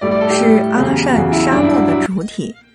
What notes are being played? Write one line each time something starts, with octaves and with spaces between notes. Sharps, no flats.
A2 G3 D5
D5
A4
G4
A2 G3
E2 C#3 F#3
E2 C#3 F#3 F#4
E4
G2 F#3 D4
E4
F#4
F#3 E4